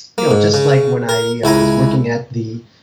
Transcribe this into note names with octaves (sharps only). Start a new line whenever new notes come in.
A#3
G#2
C#3
A#4
C#2 E4 G#5 A#5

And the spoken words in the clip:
you know, just like when I uh, was working at the